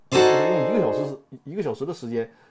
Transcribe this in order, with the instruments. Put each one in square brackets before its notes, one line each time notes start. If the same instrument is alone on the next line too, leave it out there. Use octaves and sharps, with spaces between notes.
[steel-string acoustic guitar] D#4 F#4 G#4 A4 C5 D5